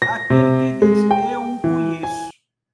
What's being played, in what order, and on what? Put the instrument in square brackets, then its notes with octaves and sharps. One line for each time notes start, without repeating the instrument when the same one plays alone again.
[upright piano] A#6
C3
G#3
G5
E3
G#5